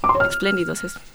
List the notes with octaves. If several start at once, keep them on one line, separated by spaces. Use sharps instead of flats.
D6
C6
C#5
F6